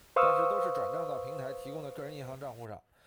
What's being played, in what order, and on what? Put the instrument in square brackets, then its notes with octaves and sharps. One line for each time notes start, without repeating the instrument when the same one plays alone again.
[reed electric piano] B4 C5 F5 C#6 D#6 E6